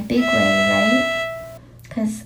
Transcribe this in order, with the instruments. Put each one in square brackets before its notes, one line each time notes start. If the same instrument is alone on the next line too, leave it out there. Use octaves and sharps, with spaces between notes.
[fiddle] E5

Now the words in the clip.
big way, right? Because